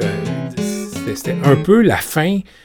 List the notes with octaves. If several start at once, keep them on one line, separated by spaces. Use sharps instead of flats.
G#2 E3 G#3 A3 G4
C3 E3 C#4
G#3 F#4 D5
B3 C#4
D3 F3 G#3 A#4
D#3 A3 C#5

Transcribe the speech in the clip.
euh, c'était un peu la fin